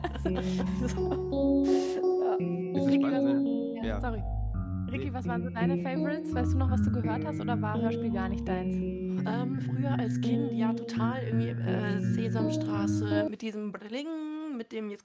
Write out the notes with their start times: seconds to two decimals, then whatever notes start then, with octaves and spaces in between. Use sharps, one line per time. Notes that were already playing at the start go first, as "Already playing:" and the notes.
Already playing: C#2
0.25 F#3
0.62 C#2
0.97 F#4
1.32 C#4
1.68 F#4
2.03 F#4
2.40 F3
2.75 C#4
3.11 C#4
3.46 A#3
3.83 G#1
4.18 G#1
4.54 F#2
4.89 F#2
5.25 F3
5.61 F3
5.96 D#4
6.32 F2
6.68 G#2
7.04 D#3
7.39 G#2
7.74 A#3
8.11 C#2
8.47 F#3
8.82 F#3
9.18 C#3
9.54 B2
9.89 B2
10.24 A#3
10.60 A#3
10.97 A#2
11.32 A#2
11.67 F#3
12.03 A#2
12.40 D#4
12.74 G#2
13.11 D#4